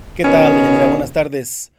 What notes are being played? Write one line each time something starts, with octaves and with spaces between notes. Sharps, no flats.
B2 D#3 B3 C#4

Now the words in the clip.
¿Qué tal, Deyanira? Buenas tardes.